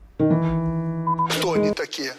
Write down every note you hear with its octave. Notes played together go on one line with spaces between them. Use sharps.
D#3
E3
G#3